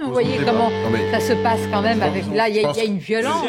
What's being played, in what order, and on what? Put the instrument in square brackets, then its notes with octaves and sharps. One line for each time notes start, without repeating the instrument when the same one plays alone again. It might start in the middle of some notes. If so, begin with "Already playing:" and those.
[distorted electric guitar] G2 [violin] A4